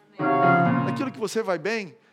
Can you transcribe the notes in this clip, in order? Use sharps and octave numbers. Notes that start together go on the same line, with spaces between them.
C3 D#3 F#4 C#5 F5
C#3 F3
A#2 C#3